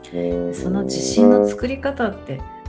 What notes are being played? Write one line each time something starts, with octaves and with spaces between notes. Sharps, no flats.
F2
C2
G#2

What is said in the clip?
その自信の作り方って